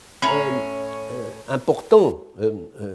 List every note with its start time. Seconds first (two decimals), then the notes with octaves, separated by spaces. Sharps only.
0.22 A2 C#4 A#5 B5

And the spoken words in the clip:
euh, euh, important euh,